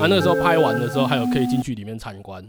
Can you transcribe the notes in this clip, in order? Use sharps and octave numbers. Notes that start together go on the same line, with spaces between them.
D3 C#4 A4 C5
B3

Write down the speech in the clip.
啊，那个时候拍完的时候，还有可以进去里面参观。